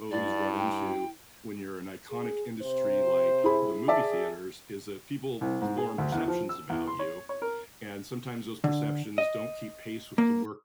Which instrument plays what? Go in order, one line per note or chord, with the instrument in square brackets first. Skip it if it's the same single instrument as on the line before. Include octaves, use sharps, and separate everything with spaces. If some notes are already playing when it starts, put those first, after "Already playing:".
[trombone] G2 [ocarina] E4 [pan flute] D5
[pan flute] G5
[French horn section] G#4
C3 C5
[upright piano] E4 G#4 B5
[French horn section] G#4 [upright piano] D5 E5 A5
[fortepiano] C2
G#2
G#4
D2
E2
F3
E6
E2
C6
C#5
C#5
A#4
[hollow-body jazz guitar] D3
D#5
A#3